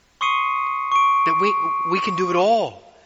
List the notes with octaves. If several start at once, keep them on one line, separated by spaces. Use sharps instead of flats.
C6 C#6 D#6 C7 C#7 D#7
C#6 D7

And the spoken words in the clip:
That we, we can do it all.